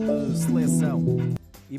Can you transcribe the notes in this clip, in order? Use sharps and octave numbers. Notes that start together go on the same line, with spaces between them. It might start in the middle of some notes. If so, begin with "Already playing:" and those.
Already playing: A3
D5
E3
B3
E3
E3
B2